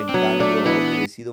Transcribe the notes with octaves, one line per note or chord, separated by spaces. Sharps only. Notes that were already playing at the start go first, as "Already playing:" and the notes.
Already playing: D4
C4
F#3 B3
A3 D4
E3 B3